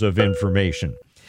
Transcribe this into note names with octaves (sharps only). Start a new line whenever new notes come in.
B4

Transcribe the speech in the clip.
of information.